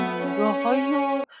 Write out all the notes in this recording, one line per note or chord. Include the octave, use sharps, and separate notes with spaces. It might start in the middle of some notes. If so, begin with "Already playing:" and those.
Already playing: A3 B3
C#4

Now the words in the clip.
راههایی و